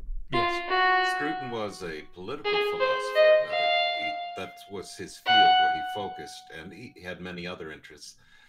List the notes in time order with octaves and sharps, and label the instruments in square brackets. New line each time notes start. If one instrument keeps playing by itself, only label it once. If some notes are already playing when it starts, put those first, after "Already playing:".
[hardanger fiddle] F4
F#4
G#4
C5
D#5
F5
F#5